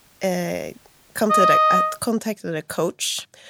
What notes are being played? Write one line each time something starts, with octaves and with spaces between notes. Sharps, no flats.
D#5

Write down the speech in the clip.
uh, contacted, I contacted a coach,